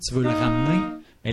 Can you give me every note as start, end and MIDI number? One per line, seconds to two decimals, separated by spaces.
0.23 0.97 58
0.23 0.97 63